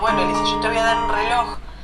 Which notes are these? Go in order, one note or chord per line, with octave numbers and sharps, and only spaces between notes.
D3 G#3 A#5 D6
A#5 D6
A#5 D6
G#5 B5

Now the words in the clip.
Bueno, le dice, yo te voy a dar un reloj,